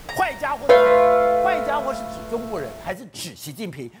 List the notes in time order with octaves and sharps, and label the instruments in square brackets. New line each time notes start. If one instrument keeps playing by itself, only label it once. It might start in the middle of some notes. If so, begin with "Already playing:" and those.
[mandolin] A#5
[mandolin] A3 F4 F5 [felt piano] B4